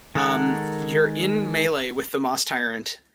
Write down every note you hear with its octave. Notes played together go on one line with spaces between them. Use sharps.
D#3 G#3 A4 A#4 F#5